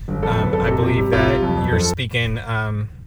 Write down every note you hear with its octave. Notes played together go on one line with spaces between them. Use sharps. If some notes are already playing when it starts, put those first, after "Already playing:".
G1
F2 A4
G1
B4
F2 A4
C3
C3
G3
C3 F4
G3
F2
F2
F3 A4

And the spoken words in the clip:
Um, I believe that you're speaking um,